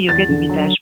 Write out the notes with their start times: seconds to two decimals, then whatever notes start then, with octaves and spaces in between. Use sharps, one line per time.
0.09 E2 A6
0.29 D3
0.49 F#3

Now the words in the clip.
yoga du visage